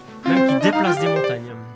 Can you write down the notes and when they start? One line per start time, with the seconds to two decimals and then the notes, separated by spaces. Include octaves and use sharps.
0.25 C4 F4
0.37 C5
0.49 D5
0.61 D4 D#5
0.73 D#4 F5
0.85 F4 G5
0.97 G4 F5
1.06 D5
1.16 C5
1.24 D5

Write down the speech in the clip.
même qui déplace des montagnes,